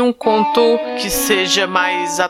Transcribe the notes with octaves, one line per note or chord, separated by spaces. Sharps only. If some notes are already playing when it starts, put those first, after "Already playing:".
D4
D#4
B3
C#4
D4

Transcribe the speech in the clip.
um conto que seja mais,